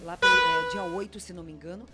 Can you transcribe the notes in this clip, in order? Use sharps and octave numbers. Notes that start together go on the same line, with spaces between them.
B4